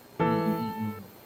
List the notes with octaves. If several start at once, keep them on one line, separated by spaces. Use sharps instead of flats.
E3 A4